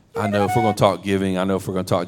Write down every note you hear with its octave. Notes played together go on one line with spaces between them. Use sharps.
A#4
F5
D#5
G#5
F#5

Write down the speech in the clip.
I know if we're going to talk giving, I know if we're going to talk